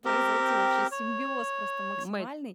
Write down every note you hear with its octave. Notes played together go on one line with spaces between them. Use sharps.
C4 G4 A#4
C#5